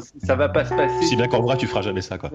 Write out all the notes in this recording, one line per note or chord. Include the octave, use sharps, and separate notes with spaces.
F#2
B1
F#4 A5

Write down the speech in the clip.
ça va pas se passer. Si bien qu'en vrai, tu feras jamais ça, quoi.